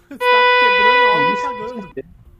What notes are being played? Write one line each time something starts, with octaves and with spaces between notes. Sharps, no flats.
B4